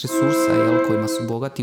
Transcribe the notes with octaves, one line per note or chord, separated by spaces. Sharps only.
E4 C5